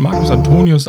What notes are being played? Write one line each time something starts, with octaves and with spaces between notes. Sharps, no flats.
D2 D3 F3 F4 A4